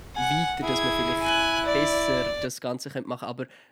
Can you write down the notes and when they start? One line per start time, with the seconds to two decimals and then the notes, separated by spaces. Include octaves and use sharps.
0.16 F#5 G#5
0.63 E4 G#4 G#6
1.22 G#5 F#6
1.66 D5